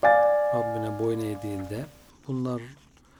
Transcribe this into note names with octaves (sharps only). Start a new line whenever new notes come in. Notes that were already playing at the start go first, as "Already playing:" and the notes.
D5 F5 G#5 A6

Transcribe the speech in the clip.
Rabbine boyun eğdiğinde bunlar